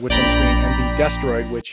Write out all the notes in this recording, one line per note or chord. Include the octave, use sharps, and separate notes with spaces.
A#1 D5 G5 A#5 B5 A#6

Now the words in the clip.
which is on the screen and the Destroid which